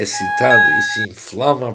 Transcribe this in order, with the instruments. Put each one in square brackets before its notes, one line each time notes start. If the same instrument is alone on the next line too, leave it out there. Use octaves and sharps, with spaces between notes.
[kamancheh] G#5
[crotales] G#6